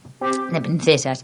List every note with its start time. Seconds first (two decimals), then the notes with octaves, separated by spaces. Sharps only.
0.21 C4 G4